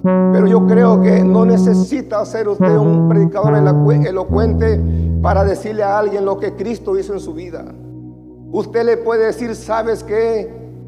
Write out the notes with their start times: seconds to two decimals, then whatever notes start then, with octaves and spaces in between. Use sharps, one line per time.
0.04 F#3
2.60 F#3
2.68 E3
2.77 D3
2.85 E3
3.44 D3
4.29 E2